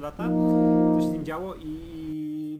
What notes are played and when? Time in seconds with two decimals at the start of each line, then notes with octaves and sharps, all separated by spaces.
0.20 F3 A#3 D#4